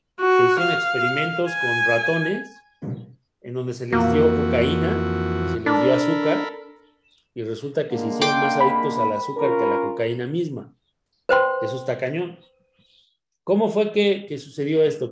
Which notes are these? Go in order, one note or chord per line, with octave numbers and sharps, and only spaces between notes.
F#4
F5
G#5
F2 E3 A#3 F#4
D4 A4 A#4 B5
D3 G#3 A#3
G5 C6 D6
B5
C#4 F4 A#4
B4 C5 G5 C6